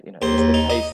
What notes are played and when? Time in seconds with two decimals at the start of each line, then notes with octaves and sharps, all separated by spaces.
0.22 D#2 C5
0.38 D#2
0.54 D#4
0.70 D#5